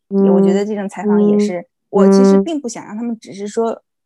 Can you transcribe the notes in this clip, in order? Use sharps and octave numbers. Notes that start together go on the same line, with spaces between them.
G3
G#3
G3